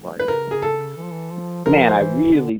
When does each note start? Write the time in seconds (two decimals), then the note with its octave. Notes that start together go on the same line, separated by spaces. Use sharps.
0.20 B4
0.28 C#3 A#4
0.51 G#4
0.62 A4
0.97 E3
1.04 F3
1.12 E3
1.32 F3
1.65 F3 A#4
1.88 C5
1.99 E3
2.34 D3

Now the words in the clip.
like. Man, I really